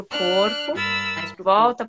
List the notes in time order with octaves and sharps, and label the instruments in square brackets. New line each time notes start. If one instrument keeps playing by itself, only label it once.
[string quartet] D4 F6 F#6
G2 A#4 B5 E6 A6